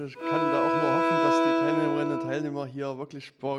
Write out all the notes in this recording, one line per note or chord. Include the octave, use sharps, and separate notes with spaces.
E4 B4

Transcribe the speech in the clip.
Ich kann da auch nur hoffen, dass die Teilnehmerinnen und Teilnehmer hier wirklich